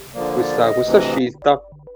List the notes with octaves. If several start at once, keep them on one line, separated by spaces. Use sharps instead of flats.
D3 F3 A#3 D5
C#5
D5
D#5
D2 C3 E3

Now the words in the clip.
questa, questa scelta,